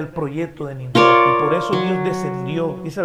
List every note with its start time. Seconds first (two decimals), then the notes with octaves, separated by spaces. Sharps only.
0.95 F4 A#4 C#5 D5
1.73 F#3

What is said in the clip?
el proyecto de Nimrod. Y por eso Dios descendió. Dice